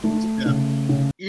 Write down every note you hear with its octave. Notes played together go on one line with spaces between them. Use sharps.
A3
C#3
C#3